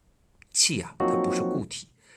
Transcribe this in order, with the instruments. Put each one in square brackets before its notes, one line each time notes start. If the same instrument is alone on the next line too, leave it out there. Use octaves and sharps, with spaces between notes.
[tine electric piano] F3 F#3 A#3 C4 D#4 F#4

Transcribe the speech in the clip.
气啊，它不是固体，